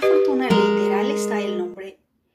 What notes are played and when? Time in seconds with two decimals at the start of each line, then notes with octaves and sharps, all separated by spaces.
0.02 G4 B4 D#5
0.50 G#3 A#4